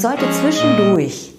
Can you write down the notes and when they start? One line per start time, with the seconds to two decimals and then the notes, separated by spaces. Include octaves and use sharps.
0.15 F3 G#3 C#4
0.56 A#2 D#5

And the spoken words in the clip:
sollte zwischendurch